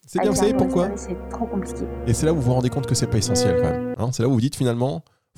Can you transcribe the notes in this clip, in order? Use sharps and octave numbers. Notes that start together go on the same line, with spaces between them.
C2 B2 C4
A#3
C#2 B2
A#1 A#2 A#3
A#3
B3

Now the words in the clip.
C'est bien, vous savez pourquoi C'est trop compliqué. Et c'est là où vous vous rendez compte que c'est pas essentiel quand même. Hein c'est là où vous dites finalement,